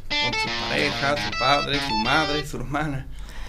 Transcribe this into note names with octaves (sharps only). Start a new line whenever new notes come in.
D4
A4
A#2
G2
A#2
G#2
E5
C#3
A5
G4